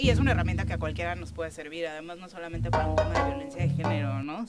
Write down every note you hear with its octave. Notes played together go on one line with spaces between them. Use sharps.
D#2 G#2
G#1 A#2
B1 F#2 B2 D#3 A#4
D#5
C#4 F4 C5
G2 C#3 F3
A2 C#3 G3 D4